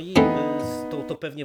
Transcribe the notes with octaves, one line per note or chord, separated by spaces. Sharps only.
E3 A3 B3 C4 D#4 E4 G4